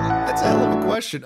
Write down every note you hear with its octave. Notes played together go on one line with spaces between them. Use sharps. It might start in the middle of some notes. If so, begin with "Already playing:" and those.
Already playing: A1 A2 E3 A5
F#5
A5
A2 F#3 A3 D4 E5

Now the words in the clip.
that's a hell of a question.